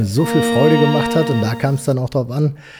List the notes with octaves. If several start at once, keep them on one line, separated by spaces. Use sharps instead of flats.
A#3 A#5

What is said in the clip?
mir so viel Freude gemacht hat. Und da kam es dann auch darauf an,